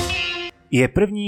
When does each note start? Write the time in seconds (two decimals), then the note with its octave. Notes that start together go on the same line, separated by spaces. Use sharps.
0.10 F#4
0.16 F4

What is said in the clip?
Je 1.